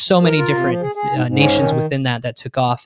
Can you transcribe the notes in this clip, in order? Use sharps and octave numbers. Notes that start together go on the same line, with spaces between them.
F3
A#4
F4
C3
F3
G#4
G#4
G#2
G#2
C#4
D#3